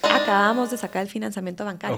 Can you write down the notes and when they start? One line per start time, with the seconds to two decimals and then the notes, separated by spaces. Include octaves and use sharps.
0.04 G#3 D4 D#4 D#5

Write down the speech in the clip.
Acabamos de sacar el financiamiento bancario.